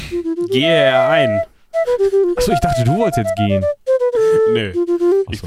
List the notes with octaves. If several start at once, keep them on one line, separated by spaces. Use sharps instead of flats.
F4
E4
F4
G4
E5
E5
B4
G4
G4
F4
B4
F5
F5
E5
F5
E5
F5
E5
F5
D5
D5
C5
B4
B4
A4
F4
F4
F4
G4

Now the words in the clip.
Gehe er ein. Achso, ich dachte, du wolltest jetzt gehen. Nö, ich Achso.